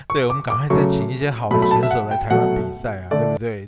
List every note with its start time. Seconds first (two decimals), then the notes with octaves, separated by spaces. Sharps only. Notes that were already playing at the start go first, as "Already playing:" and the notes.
0.10 C#6
0.30 D6
0.50 D6
0.70 C#3 F#3 A3 C#6
1.51 B2 F#3 A3 B5
1.62 B5
1.71 A5
1.83 E5
1.91 F#5
2.11 G5
2.30 B2 F#3 A3 F#5
3.11 D3 A3 D5